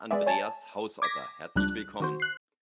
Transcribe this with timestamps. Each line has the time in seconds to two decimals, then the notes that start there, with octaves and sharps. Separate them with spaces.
0.11 G#3 B3 G#4 D5 E5
0.26 C#5 G#5 A5
1.02 D6 G#6 A#6 B6
1.56 C#2 F3 G3 D4 F#6
2.00 D#3 F#4 C5
2.20 F#6 C7